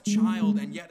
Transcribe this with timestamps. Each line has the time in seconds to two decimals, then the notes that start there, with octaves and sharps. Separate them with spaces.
0.07 G#3
0.16 A3
0.42 G#3